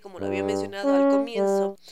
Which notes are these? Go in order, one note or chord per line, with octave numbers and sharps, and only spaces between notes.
G2
C#4
G3